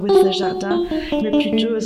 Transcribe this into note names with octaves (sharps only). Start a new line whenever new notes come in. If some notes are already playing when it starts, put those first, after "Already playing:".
G4
F#4
F#4
F4
D#4
D4
D4
A3